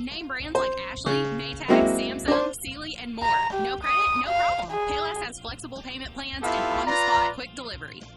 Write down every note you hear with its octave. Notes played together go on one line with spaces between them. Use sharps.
C5
C#3
F#3 G#3 A#3 C4 E4 F#4
D4 C5
A#5
G4
D#6
F5
G#4
B3 E4 F4 G4 A4 F5
F4 B4 D5 A#5